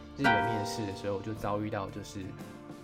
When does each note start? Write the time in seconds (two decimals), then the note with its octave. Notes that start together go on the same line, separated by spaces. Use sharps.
0.24 A#3 G4 B4 G5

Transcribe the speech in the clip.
日本面试的时候，我就遭遇到就是